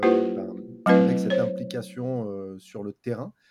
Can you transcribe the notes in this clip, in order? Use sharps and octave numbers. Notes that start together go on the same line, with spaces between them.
A#3 E4 F4 G4 B4 C5
F#3 A3 C4 E4 B4 D#5
C5 C#5